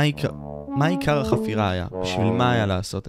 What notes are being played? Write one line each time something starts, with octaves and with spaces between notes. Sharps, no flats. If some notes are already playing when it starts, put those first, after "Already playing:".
D2
C#4
A3
F#2